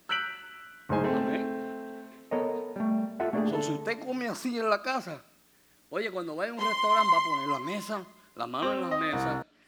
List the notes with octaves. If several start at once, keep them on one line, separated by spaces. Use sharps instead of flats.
E6 F#6 G6 B6 D7 F#7
F#1 G#2 D#4 G#4 C5 G#5
A3 C4
B3 A4 A#4 C#5 D#5
G3 A3
F4 G4 A4 E5 F#5
A3 A#3 D4 F4 G4 G#4
D3 A4
C6
C4
D#5
C2